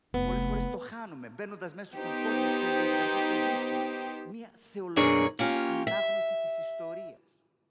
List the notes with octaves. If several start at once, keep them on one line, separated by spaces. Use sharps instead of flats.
F1 B3
B3 D#4 G4 C5
F#2 B2 A#3 D4 G#4 C#5
A#3 C#4 F4 G4
E5